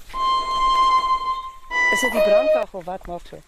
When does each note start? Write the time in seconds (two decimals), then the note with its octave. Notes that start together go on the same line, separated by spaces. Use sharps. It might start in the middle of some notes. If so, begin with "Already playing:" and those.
0.17 C6
1.72 B5
2.14 D#5